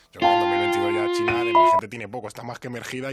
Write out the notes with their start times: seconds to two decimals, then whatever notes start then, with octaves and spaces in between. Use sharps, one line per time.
0.22 F4 F5 G5 A5
1.28 D#7
1.55 E5 B5